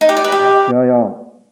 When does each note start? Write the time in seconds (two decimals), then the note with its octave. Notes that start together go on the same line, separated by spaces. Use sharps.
0.01 D#4
0.09 G4
0.17 D5
0.24 B4
0.32 G4